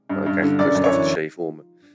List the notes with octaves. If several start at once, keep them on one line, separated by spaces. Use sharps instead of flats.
G2
G2
D3
F#2 D5
F#2
C#5
E3